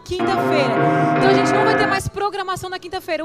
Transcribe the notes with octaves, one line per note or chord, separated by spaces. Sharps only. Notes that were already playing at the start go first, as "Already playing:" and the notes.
A#2
C3
C#3
D#3
D#3
C3
G#2
G#2
G#2